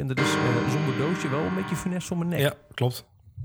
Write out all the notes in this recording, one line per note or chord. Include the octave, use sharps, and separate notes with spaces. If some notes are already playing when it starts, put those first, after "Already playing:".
G#2 D3 D#3 G3 C7